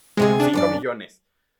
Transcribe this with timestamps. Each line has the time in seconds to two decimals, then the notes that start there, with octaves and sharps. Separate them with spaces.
0.17 D2 C3 G#3 G#4
0.40 D4
0.53 F#2 C5 D5